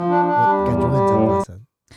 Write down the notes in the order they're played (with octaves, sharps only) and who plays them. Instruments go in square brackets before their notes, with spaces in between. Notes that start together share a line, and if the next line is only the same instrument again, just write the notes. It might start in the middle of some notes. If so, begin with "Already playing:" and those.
Already playing: [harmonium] F3
D4
D4
G3
E2
G3
G3
A2
G3